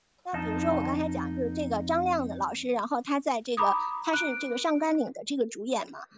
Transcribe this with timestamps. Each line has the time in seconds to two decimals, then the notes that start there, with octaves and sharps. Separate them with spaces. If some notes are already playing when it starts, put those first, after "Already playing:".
0.33 F2 D#4 A5
3.57 A#5 B5 D6 D#6
4.13 F#6 D7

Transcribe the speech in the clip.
那比如说我刚才讲，就是这个张亮的老师，然后他在这个他是这个上甘岭的这个主演嘛，